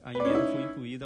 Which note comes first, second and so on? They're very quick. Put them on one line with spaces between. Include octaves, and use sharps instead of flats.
B4 D5 C#4 D#4 E4